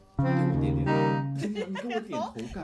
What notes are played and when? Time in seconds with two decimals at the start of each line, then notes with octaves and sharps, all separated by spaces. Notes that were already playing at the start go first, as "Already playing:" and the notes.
0.19 C#3 F3 C4
0.52 D#2
0.86 D#3 G3 A#3 D#4